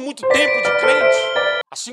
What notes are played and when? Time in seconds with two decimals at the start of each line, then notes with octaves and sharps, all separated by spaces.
0.23 C5
0.30 B4 D5 B6
0.48 D7
0.65 B4 D5 F6
0.83 A4 C5 F6
1.00 C5 E5 D7
1.18 G7
1.35 B4 D5 A6